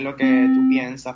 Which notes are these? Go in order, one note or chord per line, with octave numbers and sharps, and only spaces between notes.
C4